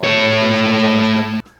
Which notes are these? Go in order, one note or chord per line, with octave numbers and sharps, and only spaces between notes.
A3 C#5